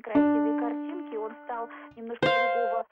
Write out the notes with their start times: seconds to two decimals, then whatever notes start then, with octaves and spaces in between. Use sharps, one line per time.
0.15 D4
2.22 C5 F5